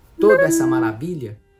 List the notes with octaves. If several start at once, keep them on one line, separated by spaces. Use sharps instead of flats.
E4
C5
C#5
E4